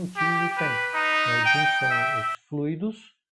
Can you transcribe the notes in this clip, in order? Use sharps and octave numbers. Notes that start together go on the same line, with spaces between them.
G4
B4
D#4
G5
E5